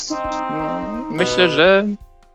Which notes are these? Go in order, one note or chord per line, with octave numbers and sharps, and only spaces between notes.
C4 D#4
B2 B3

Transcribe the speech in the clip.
mm, myślę, że